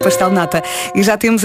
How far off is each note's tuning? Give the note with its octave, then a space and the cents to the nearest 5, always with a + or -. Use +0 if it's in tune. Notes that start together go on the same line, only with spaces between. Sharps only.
F#4 -45 C5 +5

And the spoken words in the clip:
pastel de nata. E já temos